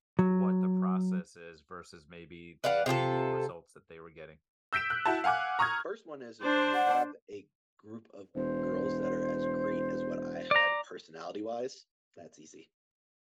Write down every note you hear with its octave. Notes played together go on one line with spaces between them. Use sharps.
F#3
B4 D5 F5 F#5
C3 F4 G4 A4
E6 G6 B6 D7 E7
F#6
E4 F#4 A5
F5 F#5 G#5 D6 F#6
A#5 C#6 D#6 F6 G#6
D4 C5
F#5
E1 C5
D5 A#5